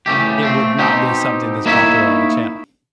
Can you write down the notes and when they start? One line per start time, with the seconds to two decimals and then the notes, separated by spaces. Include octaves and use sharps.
0.06 C#3 E3 A3 G4
0.43 A3 C4
0.78 B2 C4 D#4 G4
1.66 A#3 D#4 E4 C#5 E5